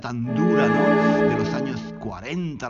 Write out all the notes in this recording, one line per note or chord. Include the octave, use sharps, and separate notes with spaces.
E3 A3 D4 G#4